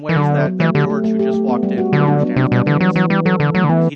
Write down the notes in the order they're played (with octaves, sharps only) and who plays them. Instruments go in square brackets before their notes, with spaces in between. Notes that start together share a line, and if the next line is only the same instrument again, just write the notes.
[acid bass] E3
[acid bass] D3 [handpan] F#3
[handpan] B3
F#3
[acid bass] E3 [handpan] A3
[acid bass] D3 [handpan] G4
[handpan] A3
A3
G4
A3
B3
G3
F#4
[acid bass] D3 [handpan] F#3
[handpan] D4
B3
[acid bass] C3 [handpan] D4
[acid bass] B2 [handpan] G3
[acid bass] D3 [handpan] E3
[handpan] E3 [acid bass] F#3
[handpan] E3 [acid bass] F#3
[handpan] E3 [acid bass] G3
[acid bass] F#3 [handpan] A4
[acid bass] D3 [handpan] A4
[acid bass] F#3 [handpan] A3
[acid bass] D3
[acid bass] E3 [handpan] B3